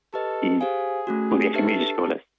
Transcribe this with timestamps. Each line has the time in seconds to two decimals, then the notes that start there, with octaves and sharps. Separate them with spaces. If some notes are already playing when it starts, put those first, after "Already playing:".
0.14 G4 A4 B4 D#5
0.60 G4 G#4 C5 F5 G#5
1.07 A3 C#4 F#4
1.54 D4 G4 A4 B4 E5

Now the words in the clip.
Η, που διαφημίζεις κιόλας.